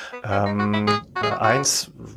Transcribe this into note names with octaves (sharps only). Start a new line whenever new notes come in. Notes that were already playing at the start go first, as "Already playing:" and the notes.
B3
C#4
D#4
F#4
E4
G#4
F#4
G#4
F#4
F#4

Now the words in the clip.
Ähm, äh, eins,